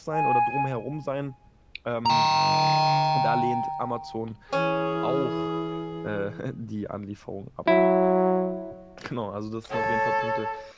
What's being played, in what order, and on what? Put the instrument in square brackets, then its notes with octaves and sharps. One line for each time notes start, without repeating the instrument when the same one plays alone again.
[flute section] G#5
[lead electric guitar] G5 A#5
[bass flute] E3 [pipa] C#4 [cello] G#4
[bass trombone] F#3 [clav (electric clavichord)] E4
[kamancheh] A4 [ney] C#5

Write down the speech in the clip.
sein oder drumherum sein. Ähm, da lehnt Amazon auch äh, die Anlieferung ab. Genau, also das sind auf jeden Fall Punkte,